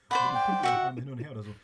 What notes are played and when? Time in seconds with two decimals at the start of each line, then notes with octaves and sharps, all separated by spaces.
0.11 C5 D5 F#5 B5
0.34 G5
0.63 F#4 E5 F#5